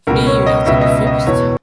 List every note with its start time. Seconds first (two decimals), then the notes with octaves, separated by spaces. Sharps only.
0.07 C#2 B2 A#4
0.26 C#5
0.47 D#5
0.66 C#2 B2 E5
0.81 D#5
0.86 E5
1.07 D#5
1.26 E2 B2 C#5